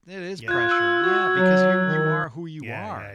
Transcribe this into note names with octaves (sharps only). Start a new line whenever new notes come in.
F4 F#6 G#6
E6
F#4 G#6
F#3
D#3